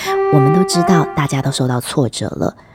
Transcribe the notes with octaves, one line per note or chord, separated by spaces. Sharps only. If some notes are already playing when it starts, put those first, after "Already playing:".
G4
F4
G4